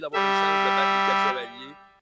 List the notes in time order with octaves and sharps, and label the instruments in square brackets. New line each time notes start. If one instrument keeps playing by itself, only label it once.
[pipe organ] G3 E5